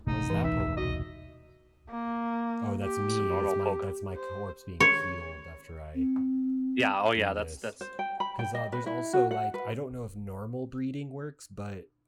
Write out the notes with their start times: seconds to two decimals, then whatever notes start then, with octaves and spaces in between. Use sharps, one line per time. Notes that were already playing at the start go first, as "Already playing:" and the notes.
0.07 E1 A1 E2 C3 A3 D#4
0.30 F#1 G2 E3 A3
0.44 C#2 D#4 E5
0.77 C2 F#4 D#5
1.90 A#3
2.83 G4
4.16 C5
4.80 C#5
5.95 C4
7.81 C5
7.99 G5
8.20 B5
8.39 G5
8.55 D#5
8.73 B4
8.86 E4
9.13 F#4
9.31 F#5
9.54 B4